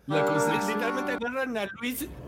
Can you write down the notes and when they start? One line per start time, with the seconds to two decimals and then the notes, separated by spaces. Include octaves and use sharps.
0.10 G3 A#3 D4 G4
0.34 A#3 A#4
0.58 G4
0.83 F#4